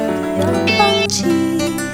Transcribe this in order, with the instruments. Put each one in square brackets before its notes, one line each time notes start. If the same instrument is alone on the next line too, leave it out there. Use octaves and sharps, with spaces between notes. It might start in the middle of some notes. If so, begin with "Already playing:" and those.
Already playing: [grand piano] A3
F#3
E4
F#3
F#3
[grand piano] A3 [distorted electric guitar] A4
[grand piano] E4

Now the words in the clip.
样放弃，